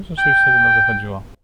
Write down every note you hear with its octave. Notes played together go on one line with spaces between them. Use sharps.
G5